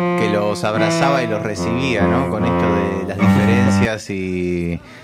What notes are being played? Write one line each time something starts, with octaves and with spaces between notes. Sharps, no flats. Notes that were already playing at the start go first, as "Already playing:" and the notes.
Already playing: F3
E3
F2
F2
F2
G2